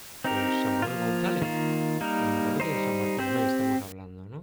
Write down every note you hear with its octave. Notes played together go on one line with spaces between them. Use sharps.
C4 D#4 G4 A#4
F3 A#3 F4
D#3 A#3 F4
G3 A#3 D#4 A#4
G3 D#4 C5
C4 G4 C5